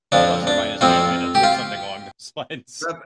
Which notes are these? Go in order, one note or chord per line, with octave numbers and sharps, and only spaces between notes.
F2 F3 D4
D4
F2 F3 C4 F4
G4
F4